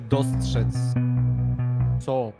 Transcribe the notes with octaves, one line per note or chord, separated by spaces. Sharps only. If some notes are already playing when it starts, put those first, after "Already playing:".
B2 C4
B1
B2
B2
B2 B3
B1
B2
B2
B1